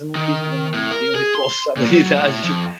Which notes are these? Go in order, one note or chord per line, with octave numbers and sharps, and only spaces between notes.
D#3
A2
A#4
G#4
C6
A#2
F#3
A2
F2